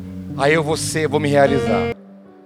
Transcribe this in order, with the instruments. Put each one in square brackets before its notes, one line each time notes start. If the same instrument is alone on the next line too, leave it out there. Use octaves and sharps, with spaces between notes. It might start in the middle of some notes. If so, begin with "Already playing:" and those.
Already playing: [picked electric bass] F#2
D3
G#1
G#2
[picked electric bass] F1 [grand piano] A#3
[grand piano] A#3